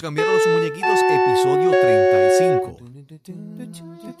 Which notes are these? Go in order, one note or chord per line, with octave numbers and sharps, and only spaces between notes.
A4
F#4 A5
C#5